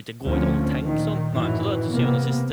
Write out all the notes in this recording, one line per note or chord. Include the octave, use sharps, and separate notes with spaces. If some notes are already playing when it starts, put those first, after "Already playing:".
D2 D3 F3 C4 C#4
A#2 D#3
F#2 A2 D#3 E3 F#3
C3 A#3 B3